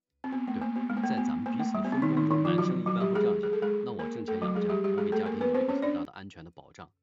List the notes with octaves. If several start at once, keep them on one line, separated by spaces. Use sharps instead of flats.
C4
B3
A3
A#3
B3
G#3
A#3
A3
B3
A#3
A3
G3
B3
C4
D#3 D#4
D#3 D#4
D#3 D#4
F3 F4
F#3 F#4
F#3 F#4
G3 G4
G#3 G#4
G#4
A4
G#3 G#4
A#3 A#4
A3 A4
F#3 F#4
G#3 G#4
G3 G4
G3 G4
G#3 G#4
A3 A4
A#3 A#4
B3 B4
C4 C5
C#4 C#5
D4 D5